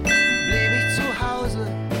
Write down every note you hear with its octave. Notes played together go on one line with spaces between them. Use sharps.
G6 B6 E7